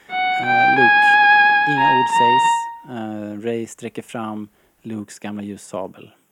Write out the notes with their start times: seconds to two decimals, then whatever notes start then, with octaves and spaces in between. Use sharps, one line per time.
0.12 F#5
0.46 G5
0.79 G#5
1.78 A#5
2.12 A#5